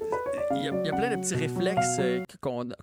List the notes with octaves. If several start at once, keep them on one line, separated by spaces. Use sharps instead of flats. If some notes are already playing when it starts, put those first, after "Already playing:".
A4
B4
C#5
D5
C#3 F5
F#3 D5
C#3 F#5
F#3
B2
F#3
B2 F5
F#3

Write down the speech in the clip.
il y, a- il y a plein de petits réflexes euh, qu'on